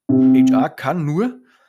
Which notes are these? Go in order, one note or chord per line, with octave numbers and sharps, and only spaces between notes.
C3